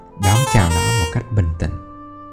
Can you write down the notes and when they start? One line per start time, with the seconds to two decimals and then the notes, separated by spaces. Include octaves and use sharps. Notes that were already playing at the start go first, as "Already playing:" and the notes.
0.23 G#4
0.35 C5
0.46 A4
0.58 D4
0.70 A#4